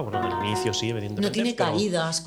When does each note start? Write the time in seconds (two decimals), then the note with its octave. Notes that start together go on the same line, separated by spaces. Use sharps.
0.13 A#2 F#4
0.22 F4
0.31 D#4
0.40 F4
0.52 F#3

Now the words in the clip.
Bueno, al inicio sí, evidentemente. No tiene caídas.